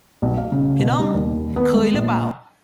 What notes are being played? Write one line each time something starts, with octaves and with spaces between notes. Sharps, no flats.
B1
F5
C#3
B2
G3
D#2
B3
G#3
A#1